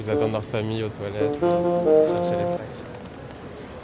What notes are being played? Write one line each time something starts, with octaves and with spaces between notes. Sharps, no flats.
D3
D3
F3
F3
D#3
F3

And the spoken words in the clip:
Ils attendent leur famille aux toilettes, ou. Chercher les sacs.